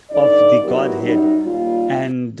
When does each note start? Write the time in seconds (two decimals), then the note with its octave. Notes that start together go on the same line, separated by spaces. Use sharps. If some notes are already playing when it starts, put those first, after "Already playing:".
0.11 G2 D3 D#4 D5
0.63 D#3 F#3 B3 E4 G4 A#4
1.02 F#2 F#3 G3 D#4
1.45 D#2 A#2 G3 F4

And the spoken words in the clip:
of the Godhead. And